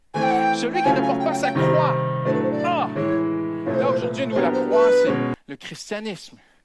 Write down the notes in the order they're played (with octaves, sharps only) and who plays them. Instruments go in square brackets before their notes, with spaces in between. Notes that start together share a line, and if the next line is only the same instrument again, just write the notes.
[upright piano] E3 A3 C4 [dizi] G#5
[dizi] G5
F#5
G5
G5
[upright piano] C#3 F#3 A3 C#4 F4 [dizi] G#5
[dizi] G#5
G5
G5
G5
[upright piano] C3 D#3 G3 C4 D#4
[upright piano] A2 F#3 A3 D4 [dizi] C5
[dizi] B4
C5
D5
[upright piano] A2 E3 G#3 [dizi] C#5
[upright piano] C2 A#2 F3 A3 C4 [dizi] C#5
[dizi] C5
B4
C5
B4
C#5
C5
[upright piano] F#3 B3 D4 G4 A#4 [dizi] C#5
[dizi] C5
B4
[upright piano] B2 G#3 C#4